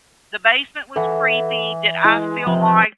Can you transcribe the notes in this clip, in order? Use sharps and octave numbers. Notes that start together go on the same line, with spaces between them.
E3 A4 F#5
G#3 E4
C3 F3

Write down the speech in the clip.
The basement was creepy. Did I feel like